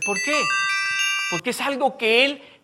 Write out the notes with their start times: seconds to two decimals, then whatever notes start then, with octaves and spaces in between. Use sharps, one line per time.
0.02 E7
0.16 B6
0.33 D6
0.50 G6
0.69 D7
0.86 G6
0.99 F7
1.19 D6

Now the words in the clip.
¿Por qué? Porque es algo que Él